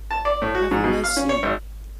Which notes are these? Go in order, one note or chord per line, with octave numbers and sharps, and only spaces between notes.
A5
D5
A2
F#4
G#2
B2
F5
C#4
C#5
G#1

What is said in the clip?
Have mercy